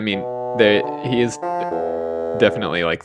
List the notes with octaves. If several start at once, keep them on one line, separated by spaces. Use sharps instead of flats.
B2
D3
F3
E2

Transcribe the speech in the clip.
mean, the he is definitely like